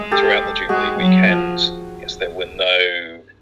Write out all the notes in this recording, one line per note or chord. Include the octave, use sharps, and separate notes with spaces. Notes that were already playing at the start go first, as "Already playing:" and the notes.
Already playing: G#3
G4 A4
G#3 F#4 G#4
F#3
F3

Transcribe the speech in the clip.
throughout the Jubilee weekend, yes, there were no